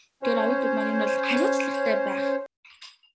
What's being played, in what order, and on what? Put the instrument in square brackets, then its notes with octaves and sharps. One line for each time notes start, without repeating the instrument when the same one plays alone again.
[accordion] C#4 C5 C#5